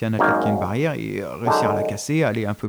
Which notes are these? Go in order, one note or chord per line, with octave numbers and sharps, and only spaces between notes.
G#1 F#2 D#3 A#3
F#2 D3 G#3 D#4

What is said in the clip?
il y a un athlète qui a une barrière et réussir à la casser, aller un peu